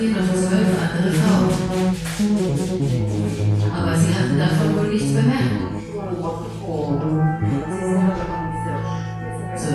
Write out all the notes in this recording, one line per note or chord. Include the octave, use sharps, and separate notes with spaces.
F#3
F#3
D#3
F#3
G#3
G#3
F#3
C#3
F#3
F#3
C#3
B2
G#2
G#2
F#2
G#2
B2
C#3
D#3
D#3
C#3
B2
G#2
F#2
G#2
C#3
D#3
G#2
C#3
D#3
F#3
F#3